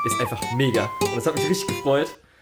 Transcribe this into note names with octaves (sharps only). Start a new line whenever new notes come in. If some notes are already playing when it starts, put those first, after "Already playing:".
Already playing: D6
E4
G#5
F#4 A5
A#5
B5
F#4 C6
G#4
G4 B5
G4
F4